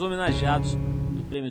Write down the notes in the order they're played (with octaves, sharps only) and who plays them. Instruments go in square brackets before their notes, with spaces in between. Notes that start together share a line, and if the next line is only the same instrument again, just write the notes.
[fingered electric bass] D1 A#1 C#3